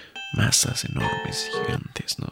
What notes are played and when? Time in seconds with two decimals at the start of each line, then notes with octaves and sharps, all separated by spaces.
0.16 G5 E7 G7
1.00 A3 F#4 C5 G5 G#5 A#5 A6 G7
1.53 B1 G#4 A#4 F#5 C#6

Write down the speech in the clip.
masas enormes, gigantes, ¿no?